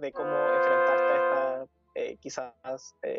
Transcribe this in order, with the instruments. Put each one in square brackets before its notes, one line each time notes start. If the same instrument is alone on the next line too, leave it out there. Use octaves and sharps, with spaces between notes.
[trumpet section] B3 F4 C5